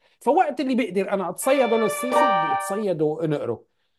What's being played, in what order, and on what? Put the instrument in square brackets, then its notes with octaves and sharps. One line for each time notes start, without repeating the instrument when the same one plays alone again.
[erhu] D5
[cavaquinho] D5 A#5 [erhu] G5